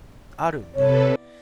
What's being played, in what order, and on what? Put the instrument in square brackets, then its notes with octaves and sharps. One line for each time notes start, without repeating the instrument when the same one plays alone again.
[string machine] C3 A4 B4 [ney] C#5